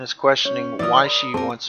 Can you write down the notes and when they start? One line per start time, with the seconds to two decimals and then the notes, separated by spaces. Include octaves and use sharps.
0.45 C#4 C#5
0.79 E3 A#4 D5 D#6
1.04 A#5 B5 D#6
1.34 C4 G#4 A#4 A5